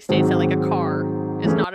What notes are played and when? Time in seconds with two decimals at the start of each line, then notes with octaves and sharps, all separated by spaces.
0.09 G#2 D#3 F#3 C4
1.44 E3 A3 C#4 G#4